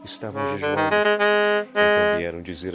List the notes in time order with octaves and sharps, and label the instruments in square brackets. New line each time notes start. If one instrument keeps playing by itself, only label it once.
[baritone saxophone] C#3
D3
D#3
G#3
G#3
G#3
G#3